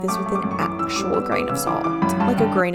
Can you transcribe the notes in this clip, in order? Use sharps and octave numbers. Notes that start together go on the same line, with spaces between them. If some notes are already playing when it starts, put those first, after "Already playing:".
Already playing: F#3
A3 D6
A3
D6
F#2
C#6
E3 D6
E3 E6
G3 D6
B3 E6
B3 D6
C#3 E6
E3 D6
E3 D6
F#2 B5
G2 A5
D3 G5